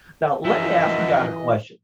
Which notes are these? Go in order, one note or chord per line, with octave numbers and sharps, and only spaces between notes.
F#2 E3 F3 D#4 D#5 E5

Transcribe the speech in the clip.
Now, let me ask you guys a question.